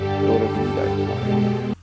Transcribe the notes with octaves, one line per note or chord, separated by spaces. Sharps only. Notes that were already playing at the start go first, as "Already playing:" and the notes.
Already playing: G2 D3 G3 G4 A4
B2 G#3